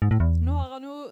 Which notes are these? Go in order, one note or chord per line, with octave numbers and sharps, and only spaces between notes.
G#2
A2
E2